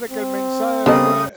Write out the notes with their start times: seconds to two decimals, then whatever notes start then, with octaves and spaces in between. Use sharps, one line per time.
0.11 C4
0.86 C#3 G3 B3 A4 A#4 D#5 D#6